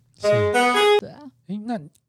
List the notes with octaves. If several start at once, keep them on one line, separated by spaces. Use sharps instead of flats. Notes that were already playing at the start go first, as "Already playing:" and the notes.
G#3
B3
G#4